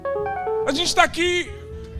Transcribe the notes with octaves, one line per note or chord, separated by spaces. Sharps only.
C#5
G#4
G5
F#5
A4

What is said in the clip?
A gente está aqui